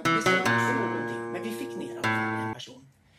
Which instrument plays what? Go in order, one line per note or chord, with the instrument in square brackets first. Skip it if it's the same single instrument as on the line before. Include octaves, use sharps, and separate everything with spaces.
[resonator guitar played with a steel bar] E3
F#3
A#2
A2